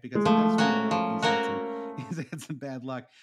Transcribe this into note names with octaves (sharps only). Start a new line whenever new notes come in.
G#3
F3 A3
A#3 C#4 F#4 A#4
F3
A#3 C#4 F#4 A#4